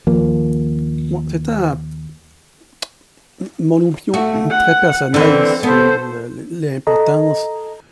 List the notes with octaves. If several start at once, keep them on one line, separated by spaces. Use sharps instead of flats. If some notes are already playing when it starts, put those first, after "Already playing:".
D#2 F3 A#3
A3 F#4
F#5
D3 E3 C4
B3 A4 C5
A4 D#5 A#5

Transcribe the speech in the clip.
C'est un mon opinion très personnelle sur l'importance